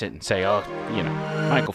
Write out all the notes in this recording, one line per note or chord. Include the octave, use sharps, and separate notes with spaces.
F4 C#5
D#3 G3
D#3 G#3 F6 F#6